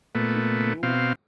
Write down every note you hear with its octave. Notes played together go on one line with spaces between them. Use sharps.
A#2 A3 B3
B2 C4 F5